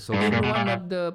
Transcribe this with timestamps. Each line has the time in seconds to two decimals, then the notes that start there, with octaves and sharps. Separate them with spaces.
0.14 G2
0.21 G#2
0.32 A#2
0.44 B2
0.55 A#2
0.67 A#2